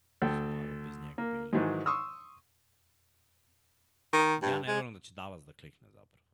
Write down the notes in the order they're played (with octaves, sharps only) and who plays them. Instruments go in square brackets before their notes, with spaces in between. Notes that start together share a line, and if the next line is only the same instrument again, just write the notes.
[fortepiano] D2 A4 G5
A#3
G#2 D#3 E3 F#3 G#3
C6 C#6 D#6 E6
[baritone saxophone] D#3
G2
G#3